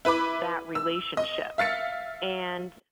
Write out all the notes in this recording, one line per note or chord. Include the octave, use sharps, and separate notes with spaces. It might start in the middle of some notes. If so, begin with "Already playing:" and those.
E4 B4 B5 D6
E6
D#5
E5 F5 A6 C#7